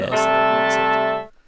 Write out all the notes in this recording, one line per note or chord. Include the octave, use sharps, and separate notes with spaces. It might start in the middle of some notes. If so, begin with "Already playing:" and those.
C3 G3 A3 E5 A5